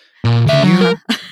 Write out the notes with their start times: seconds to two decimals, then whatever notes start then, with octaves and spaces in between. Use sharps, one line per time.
0.25 A#2
0.46 D2 E5
0.63 F#3
0.81 A#4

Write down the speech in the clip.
Can you uh-huh.